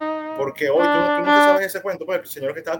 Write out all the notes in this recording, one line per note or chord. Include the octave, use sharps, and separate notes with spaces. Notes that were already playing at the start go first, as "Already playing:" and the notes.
Already playing: D#4
D4
D4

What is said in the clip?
Porque hoy tú no, tú no te sabes ese cuento, pues el señor que estaba